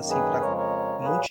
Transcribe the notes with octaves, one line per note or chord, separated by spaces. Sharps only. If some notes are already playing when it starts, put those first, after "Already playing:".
Already playing: F#2 D#3 A#3
G#4 B4
F2 C#3 G#3 A#4 C#5
A#4 C#5
A#2 F#3 A#3 G#4 B4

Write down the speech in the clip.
assim para um monte